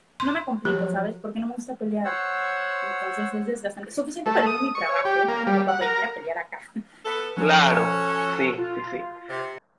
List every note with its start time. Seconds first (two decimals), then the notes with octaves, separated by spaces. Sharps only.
0.20 C6
0.65 F3 F#3 G4
2.04 C5 C#5 F#5 E6
4.26 A3
4.46 D#6
4.75 C#6
4.89 C#5
5.05 G4
5.28 A#3
5.47 G3
5.68 F#5
5.81 A#4
7.04 B3 A4
7.37 F3 C#4 F#4 A4
8.58 F4
9.28 C3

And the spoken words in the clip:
no me complico, ¿sabes? Porque no me gusta pelear. Entonces es desgastante. Suficiente peleo en mi trabajo como para venir a pelear acá. Claro, sí, sí, sí.